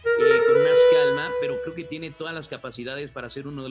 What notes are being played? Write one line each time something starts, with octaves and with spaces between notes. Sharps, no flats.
A#4
A4
A#4
B4